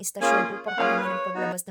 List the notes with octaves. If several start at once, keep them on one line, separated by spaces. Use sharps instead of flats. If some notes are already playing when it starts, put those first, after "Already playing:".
A#3 C#4 F4 G#4 G#5
F#5
A#3 C#4 F4 G#4 F5
B4
C#5
B3 D#4 F#4